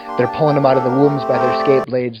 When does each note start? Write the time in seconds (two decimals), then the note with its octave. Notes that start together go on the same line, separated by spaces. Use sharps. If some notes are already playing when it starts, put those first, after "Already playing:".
Already playing: A#3 D4 G4
0.08 C6
0.23 G5
0.28 A5
0.47 G5
0.61 A#4
0.73 A4
0.88 A#4
1.01 A3 C4 G4 A#4
1.20 C5
1.33 A#4
1.40 C5
1.59 D5